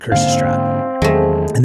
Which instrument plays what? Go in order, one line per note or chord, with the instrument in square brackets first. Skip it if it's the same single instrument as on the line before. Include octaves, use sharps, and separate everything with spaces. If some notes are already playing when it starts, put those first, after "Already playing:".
[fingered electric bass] G#2 D3 A#3 [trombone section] C4 [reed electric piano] F5
[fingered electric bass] E2 D#3 F#3 [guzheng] G#3 A3